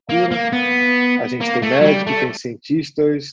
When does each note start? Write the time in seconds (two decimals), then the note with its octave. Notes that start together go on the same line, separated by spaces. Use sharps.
0.10 A#3
0.31 A#3
0.52 B3
1.41 A#3
1.63 A3
1.81 F#3
1.85 G3
2.07 A3